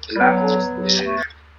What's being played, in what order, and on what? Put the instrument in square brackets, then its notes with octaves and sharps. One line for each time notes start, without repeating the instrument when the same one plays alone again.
[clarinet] G3
[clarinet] F#3 [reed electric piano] B3 B4
[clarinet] F#3
A3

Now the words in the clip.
de lagos, de